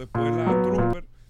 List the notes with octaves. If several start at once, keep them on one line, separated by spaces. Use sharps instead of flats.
A#2
F#3 B3
A#2